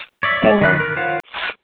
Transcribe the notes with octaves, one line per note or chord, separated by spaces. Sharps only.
C#5 D5 E5
D5
D#3 B4 F#6
A#4
F4 C5 C#5 F5 F#5